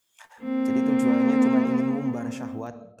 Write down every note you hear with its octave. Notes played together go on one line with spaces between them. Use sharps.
A#3 C4